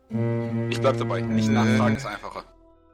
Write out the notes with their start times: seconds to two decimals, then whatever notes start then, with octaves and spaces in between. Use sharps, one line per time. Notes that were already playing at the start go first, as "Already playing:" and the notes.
0.12 A#2
0.50 A#2
1.27 A2